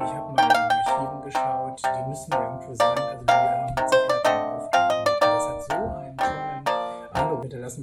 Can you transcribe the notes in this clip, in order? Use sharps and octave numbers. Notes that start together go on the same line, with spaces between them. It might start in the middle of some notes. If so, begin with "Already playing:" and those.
Already playing: D#3 A3 C4
D#3 A#3 G5
G5
F5
G5
C3 G3 A#3
C3 G3 C4
C3 G3
C3 F3
F3 A#3 D5
D5
C3 G3 A#3 F5
C3 D#3
C5
D5
D3 A3 C4 D#5
F3 C4 F5
D#5
D5
D#3 A#3 D5
C3 F3
D#3 G3 C4
F3 A#3 D5
C3 F3 A#3